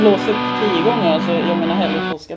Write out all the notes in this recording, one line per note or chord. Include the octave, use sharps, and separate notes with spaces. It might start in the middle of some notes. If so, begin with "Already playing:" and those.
Already playing: D4 F#4
B2
B2 B3 D4
F#3
D3
G2
G2
G2
G2
F#3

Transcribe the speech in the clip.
blåsa upp det tio gånger. Alltså, jag menar hellre forska